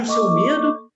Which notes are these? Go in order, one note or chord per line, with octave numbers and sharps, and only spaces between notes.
A#3 A4 D#5 C#6 D6